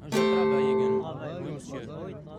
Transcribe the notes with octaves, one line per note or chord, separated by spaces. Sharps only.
A3 G4 A4 C5